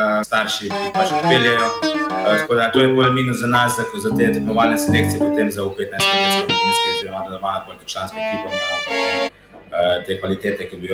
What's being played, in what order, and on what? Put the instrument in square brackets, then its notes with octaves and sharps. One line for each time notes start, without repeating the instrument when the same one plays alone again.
[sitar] G3
F#3
D3
E3
A#3
A#4
D#4
D4
F#2
D#3
[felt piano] C3
D#6
B5
C#2
D4
G1
D4
[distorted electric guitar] G4 D5
A#4
[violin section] A3
D5
A3 C#4 A#4 C#5 F5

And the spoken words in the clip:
starši jih pač odpeljejo. Tako da to je pol minus za nas, za, za te tekmovalne selekcije, potem za U15, kadetska mladinska, oziroma da normalno političansko ekipo, nimamo potem uh, te kvalitete, ki bi